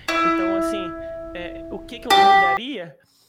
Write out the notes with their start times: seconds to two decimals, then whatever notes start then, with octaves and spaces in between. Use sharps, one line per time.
0.08 E4
2.10 G4